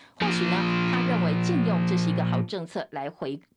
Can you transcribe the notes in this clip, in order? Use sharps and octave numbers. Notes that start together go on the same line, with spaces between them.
A#2 F3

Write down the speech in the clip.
或许呢，他认为禁用这是一个好政策，来回